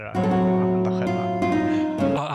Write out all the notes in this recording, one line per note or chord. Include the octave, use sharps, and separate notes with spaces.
A2 F#3 C4 F#4
A4
F#4
F4
F4
D#4
C#3 A3 C#4